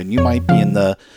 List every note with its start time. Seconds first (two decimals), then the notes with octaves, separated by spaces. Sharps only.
0.18 F2 C#5
0.49 C#3 F3 F5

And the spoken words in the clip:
And you might be in the,